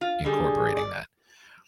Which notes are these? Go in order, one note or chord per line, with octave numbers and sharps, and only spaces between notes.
F4
D3 G3 G#4
D5